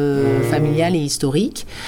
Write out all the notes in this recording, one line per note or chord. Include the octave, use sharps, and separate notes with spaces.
A#2 C#3
D#3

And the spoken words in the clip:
familiale et historique